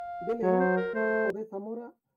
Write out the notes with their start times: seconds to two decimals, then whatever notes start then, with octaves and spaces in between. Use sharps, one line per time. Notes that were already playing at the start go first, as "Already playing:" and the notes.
Already playing: F5
0.42 F#3 C#5
0.60 C5
0.77 A#4
0.94 A3 C5